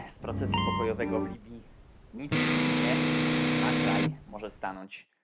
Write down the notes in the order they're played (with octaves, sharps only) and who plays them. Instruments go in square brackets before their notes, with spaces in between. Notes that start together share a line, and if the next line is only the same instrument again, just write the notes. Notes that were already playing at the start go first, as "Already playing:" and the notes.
[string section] G1 C#2 F#3
[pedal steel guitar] A#5 C6
[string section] F#2 G3 [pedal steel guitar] D4
[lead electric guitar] D#3 B3